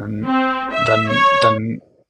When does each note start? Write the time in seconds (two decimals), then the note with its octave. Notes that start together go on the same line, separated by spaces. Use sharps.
0.25 C4
0.72 E5
1.09 C#5